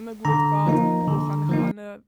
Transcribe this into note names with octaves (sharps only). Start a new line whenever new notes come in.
D3 A#5
F3 A#3 D#4
D3
F3 A#3 D#4